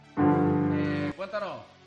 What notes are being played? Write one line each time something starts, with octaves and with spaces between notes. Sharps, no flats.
G2 D3 F3